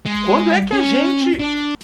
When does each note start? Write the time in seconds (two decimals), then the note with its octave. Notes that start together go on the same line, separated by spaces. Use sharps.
0.06 G#3
0.73 C#4
1.39 D4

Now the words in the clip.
quando é que a gente.